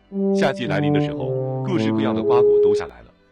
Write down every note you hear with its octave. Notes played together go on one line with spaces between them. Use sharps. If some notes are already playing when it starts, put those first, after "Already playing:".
G3
D3
C3
A2
G#4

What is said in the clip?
夏季来临的时候，各式各样的瓜果都下来了，